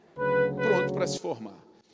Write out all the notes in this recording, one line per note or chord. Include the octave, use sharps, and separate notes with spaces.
D2 C#3 F#3 B4
B4